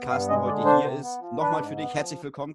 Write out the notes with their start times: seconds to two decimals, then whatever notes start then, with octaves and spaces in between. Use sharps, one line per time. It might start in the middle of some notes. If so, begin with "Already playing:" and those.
Already playing: B3
0.10 G2 F5
0.29 G#3 D#5
0.47 D3 D5
0.65 D4 C5
0.85 C3
1.03 B3
1.21 F3
1.40 D4 B4
1.59 G#2
1.77 B3
1.95 F3